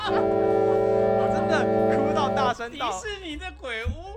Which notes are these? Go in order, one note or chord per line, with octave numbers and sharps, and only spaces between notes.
A2 G3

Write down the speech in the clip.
我真的哭到大声迪，士尼的鬼屋